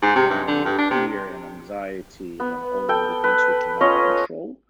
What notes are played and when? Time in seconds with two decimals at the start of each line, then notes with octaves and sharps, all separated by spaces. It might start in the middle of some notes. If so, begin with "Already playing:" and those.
0.02 G#2
0.16 C3
0.30 G2
0.48 D3
0.65 G2
0.78 D4
0.91 C3
2.40 B3
2.89 A4 G5
3.24 B4
3.81 C#4 F4 C#5 D#5